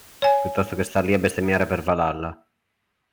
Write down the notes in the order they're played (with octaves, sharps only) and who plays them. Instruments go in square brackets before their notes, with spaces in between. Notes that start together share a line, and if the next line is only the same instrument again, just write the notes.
[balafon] C#5 G#5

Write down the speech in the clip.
piuttosto che star lì a bestemmiare per Valhalla?